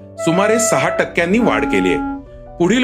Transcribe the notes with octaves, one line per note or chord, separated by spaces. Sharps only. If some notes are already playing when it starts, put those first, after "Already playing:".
E5
C#4